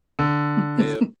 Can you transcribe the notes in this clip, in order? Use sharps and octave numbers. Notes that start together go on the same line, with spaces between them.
D3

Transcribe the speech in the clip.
yeah,